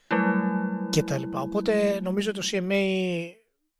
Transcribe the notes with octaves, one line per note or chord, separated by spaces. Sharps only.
F#3 G3 A3 E4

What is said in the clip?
και τα λοιπά. Οπότε νομίζω ότι το CMA